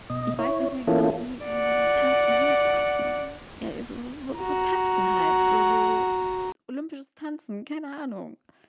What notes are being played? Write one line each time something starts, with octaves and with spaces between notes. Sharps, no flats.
B2 D#5
E4 C#5
E3 A#3 C#4 E4 F4 A4
D5 F#5
F#4 A#5